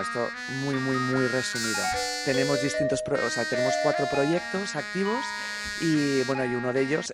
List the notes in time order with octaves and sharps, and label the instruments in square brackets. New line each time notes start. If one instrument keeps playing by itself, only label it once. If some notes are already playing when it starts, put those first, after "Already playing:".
Already playing: [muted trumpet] A#3 [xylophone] D#6
[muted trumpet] B3
[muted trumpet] A#3 [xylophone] D6
[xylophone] D#6
[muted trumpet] G#3 [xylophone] F6
[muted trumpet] A#3 [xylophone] F#6
[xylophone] F6
G#5
F#5
[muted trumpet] D4 [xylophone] B4
[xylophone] B4
D5
D#5
[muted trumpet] D#4
[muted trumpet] D4 [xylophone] D#5
[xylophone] F5
D#5
[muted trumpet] F4 [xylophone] F5
[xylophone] G#5
[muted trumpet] A#3
G#3
[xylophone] B5
A#5
[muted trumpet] A#3
[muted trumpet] A#3 [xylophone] G#5
[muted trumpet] A#3